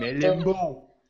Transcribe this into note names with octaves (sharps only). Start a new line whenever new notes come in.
F#3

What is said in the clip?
Mais Limbo,